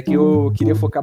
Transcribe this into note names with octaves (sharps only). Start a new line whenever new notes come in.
F#3 D#4
G#2
G#2 E4